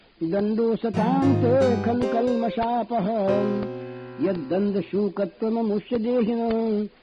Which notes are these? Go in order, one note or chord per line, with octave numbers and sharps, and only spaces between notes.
E3 F#3 A#3 D#5 A5
G#2 D#3 A#3 D#4 F4
G2 G#3 G4 B4 F#5
A#3 C4 G4 C5 D#5
C5
B2 C4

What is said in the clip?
दण्डो सताम् ते खलु कल्मषापः। यद्दन्दशूकत्वममुष्य देहिनः